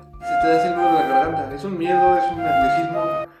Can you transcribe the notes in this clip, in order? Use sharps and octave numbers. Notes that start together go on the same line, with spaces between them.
F5
G5
G5
F5
D#5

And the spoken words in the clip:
y se te hace el nudo de la garganta. Es un miedo, es un nerviosismo,